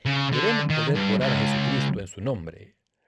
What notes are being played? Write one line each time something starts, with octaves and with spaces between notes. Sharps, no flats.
C#3
D3
D#3
G2
C#2